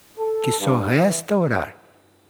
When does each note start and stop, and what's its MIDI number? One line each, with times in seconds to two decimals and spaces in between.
0.18 0.56 69
0.59 0.87 43
0.92 1.19 52